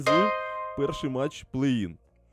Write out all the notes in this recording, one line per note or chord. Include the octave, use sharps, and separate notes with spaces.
C5 D#5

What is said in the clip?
злив перший матч play-in.